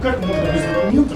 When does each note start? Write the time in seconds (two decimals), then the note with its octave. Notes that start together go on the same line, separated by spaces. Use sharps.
0.22 C#5
0.33 D#5
0.45 F3 A#3 D#4 F5
0.62 C5
0.74 C#5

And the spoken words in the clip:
как можно без документа